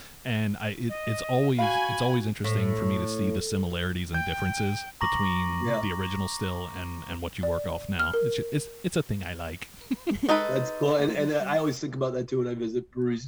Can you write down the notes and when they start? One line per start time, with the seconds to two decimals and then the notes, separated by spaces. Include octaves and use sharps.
0.89 D#5
1.58 F#4 F5 G#5 B5
2.44 A2
4.14 G5 G6
5.01 A#5 C#6 D6 A#6 F#7
7.43 D5
7.99 F6
8.14 A#4
10.29 G#3 D#4 A4 B4